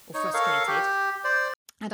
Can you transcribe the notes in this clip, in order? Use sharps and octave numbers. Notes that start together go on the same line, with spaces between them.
D#4 C#5
A4 A#4 C#5 F5
G4
C5 D5